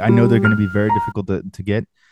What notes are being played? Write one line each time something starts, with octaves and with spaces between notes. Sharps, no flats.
G3
F6
A#5